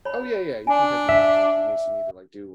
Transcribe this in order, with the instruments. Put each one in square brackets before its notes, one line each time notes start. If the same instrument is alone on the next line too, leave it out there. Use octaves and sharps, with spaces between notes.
[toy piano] C#5 B5
[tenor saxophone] D4 [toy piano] G#5
[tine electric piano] E5